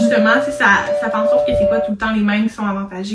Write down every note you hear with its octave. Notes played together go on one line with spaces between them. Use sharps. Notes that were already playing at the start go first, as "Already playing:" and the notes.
Already playing: D5
G3 B3
B2
G3 D4
E3 D5 F#5
B3 D4
D3
F#3 C#4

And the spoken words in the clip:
justement, c'est ça, ça fait en sorte que c'est pas tout le temps les mêmes qui sont avantagés.